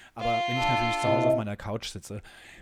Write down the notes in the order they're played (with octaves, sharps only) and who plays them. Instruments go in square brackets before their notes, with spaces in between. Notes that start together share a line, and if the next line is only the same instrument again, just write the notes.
[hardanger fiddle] F4 [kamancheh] F5
[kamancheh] D4 A4
[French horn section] C3 E4 D#5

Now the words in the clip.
Aber wenn ich natürlich zu Hause auf meiner Couch sitze